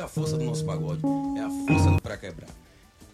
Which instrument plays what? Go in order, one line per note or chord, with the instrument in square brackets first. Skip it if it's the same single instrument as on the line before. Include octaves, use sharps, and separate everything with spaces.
[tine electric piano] D#3
C#4
[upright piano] F#1 D#3 D#7